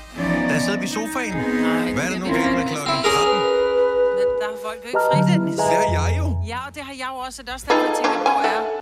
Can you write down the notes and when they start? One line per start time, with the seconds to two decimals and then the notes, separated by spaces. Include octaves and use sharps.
0.15 E3 F3 B3 C#4 D#4 D5
0.90 D#4
1.29 B3 C4 D#4 G#4
2.24 C4 C#4 E4 F4 A#4 C5
2.86 C4 E4
3.04 C#4 G#4 A#4
3.26 B4
4.93 G4 B4 D#5 A5 A#5 F6
5.13 D3 F#3
5.36 E4
5.58 G#4 B4 D#5 E5 G#5 A#5
5.88 F2
7.70 G3 D#4 F4 G#4 A4 B4
8.04 F3 C#4 D4
8.26 C#4 G#5
8.44 A4 E5 F#5